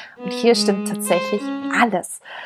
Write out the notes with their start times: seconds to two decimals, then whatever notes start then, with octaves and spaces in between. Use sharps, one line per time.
0.19 B3
0.53 G#3
1.06 C5
1.41 C#4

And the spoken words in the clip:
Und hier stimmt tatsächlich alles.